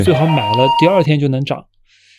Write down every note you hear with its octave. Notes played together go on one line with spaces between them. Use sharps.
D#5
G5
E5
A#5